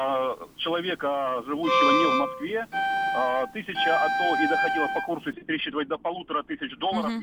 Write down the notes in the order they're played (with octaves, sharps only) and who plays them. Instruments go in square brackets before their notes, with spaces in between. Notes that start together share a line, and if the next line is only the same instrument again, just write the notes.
[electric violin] C5 D6
[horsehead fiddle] G5
G5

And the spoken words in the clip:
человека, живущего не в Москве, а, тысяча, а то и доходило по курсу, если пересчитывать до полутора тысяч долларов в